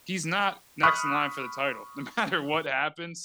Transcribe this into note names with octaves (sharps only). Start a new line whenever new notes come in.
B5 C#6 D#6 F6 F#6 B6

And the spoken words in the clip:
He's not next in line for the title, no matter what happens.